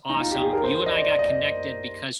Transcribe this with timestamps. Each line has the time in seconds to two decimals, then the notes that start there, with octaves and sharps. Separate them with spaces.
0.09 D#4
0.20 F4
0.31 G4
0.42 G#4
0.53 A#4
0.64 C5
0.86 D#5
0.97 D5
1.19 D#5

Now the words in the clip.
awesome. You and I got connected because